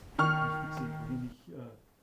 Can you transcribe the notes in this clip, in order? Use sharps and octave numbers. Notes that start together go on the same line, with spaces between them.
D#3 C#6 F6